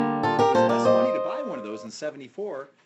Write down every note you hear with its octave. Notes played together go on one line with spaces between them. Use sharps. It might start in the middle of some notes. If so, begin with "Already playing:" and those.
Already playing: D3 G3 A#3
F4 A4
G4 A#4
A#2 G3 A#3 A4 C5
A#4 D5
C5 D#5